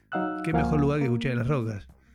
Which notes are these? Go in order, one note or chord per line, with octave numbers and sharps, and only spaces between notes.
F#3 D#4 F5 F#5 E6 F#6
C#2 F3 A#3 F5 F#5 G#5
A#3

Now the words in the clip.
¿Qué mejor lugar que escuchar en las rocas?